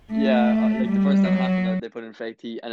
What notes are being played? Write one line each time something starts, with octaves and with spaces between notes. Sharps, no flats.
A3
G3
F#3